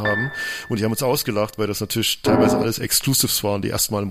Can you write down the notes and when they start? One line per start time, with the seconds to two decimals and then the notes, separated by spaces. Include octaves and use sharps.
0.05 A6
2.25 F2 B2 G#3 E4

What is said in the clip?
haben. Und die haben uns ausgelacht, weil das natürlich teilweise alles Exclusives waren, die erstmal im